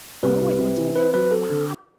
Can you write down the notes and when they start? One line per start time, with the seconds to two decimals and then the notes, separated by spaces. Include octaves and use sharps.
0.23 C2 B4
0.41 C2
0.59 C3
0.77 E3
0.95 C4 B4
1.13 F#3 B4
1.31 C4 A4
1.49 D3